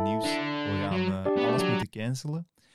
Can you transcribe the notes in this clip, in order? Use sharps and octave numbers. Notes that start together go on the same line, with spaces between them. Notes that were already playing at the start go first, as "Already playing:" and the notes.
Already playing: E4 A4 E5 A5
D3
F#3
D4 G4 D5
B3
A3
F#3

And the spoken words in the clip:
nieuws. We gaan uh, alles moeten cancelen.